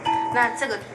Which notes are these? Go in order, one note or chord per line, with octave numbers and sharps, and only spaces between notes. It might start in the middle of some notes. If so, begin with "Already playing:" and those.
E4 A5 A#5 F#7